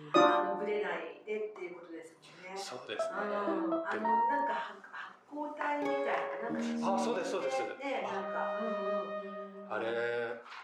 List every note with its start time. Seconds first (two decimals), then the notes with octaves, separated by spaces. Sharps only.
0.14 D4 F4 F#4 D5 D#6
2.99 E5
3.47 E4
3.72 E5
4.05 A#5
5.82 G#4 C#5
6.49 D#2
8.01 G3 D#5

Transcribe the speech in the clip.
あのぶれないでっていうことですもんね。そうですね。あのなんか発光体みたいななんかあそうですそうです。ねなんかうんうん。あれ